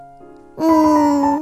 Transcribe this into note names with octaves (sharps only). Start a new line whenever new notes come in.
B5
B5
A#5
A5